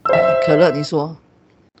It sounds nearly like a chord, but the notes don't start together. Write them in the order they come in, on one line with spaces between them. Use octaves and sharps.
E6 C5 E5